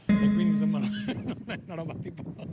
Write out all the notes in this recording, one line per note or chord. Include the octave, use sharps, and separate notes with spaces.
G#3